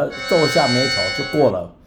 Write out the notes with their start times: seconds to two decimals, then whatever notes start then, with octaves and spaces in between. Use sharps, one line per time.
0.11 C4 C#5 F#5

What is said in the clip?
皱下眉头就过了，